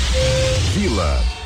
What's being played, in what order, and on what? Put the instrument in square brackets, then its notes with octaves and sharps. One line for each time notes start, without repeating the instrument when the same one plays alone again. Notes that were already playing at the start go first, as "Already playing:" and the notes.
[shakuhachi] C5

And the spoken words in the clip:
Vila